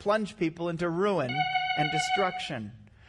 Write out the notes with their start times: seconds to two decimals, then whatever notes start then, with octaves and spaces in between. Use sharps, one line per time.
1.29 F#5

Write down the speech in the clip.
plunge people into ruin and destruction.